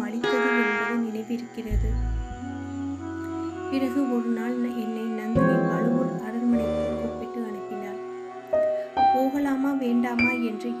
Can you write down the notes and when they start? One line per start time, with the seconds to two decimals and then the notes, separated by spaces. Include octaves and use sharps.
0.24 A#3 G#4
1.71 A1 D#2
2.30 F#2
5.36 E3 F3 G#3 C4 C5 C#5
6.50 D#2 D5
8.53 D#5
8.97 G5
10.19 D7